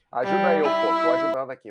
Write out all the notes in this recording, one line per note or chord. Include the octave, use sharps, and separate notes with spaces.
G3
E4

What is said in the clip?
Ajuda eu, pô, tô ajudando aqui.